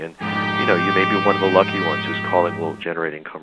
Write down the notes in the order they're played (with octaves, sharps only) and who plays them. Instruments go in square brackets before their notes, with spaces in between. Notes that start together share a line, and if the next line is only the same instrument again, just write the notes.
[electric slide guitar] F2 G#2 [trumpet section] D#4 G4